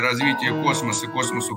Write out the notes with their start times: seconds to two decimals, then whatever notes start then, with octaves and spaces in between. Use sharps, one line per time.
0.21 B4 A#5
0.45 D#3
0.65 E4
1.23 F#4